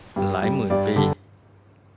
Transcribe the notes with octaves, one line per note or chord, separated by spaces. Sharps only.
G2
G3
G2 D5
D3 G3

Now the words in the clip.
หลายหมื่นปี